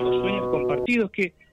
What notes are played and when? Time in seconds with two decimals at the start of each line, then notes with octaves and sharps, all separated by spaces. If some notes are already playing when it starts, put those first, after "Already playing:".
Already playing: B2 F#4
0.18 F#4
0.57 F#4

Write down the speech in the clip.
los sueños compartidos, que